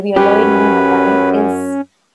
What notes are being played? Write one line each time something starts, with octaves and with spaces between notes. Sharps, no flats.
F#2 C#4 G4 B4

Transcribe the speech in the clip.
violó y no me mataron, es,